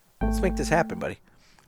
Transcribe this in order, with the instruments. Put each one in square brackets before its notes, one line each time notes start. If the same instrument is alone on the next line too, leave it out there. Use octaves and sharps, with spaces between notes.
[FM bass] G#1 [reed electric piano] A3 G5